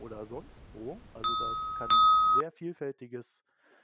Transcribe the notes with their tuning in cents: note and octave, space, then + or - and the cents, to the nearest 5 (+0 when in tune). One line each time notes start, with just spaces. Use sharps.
D#6 +35
D#6 +30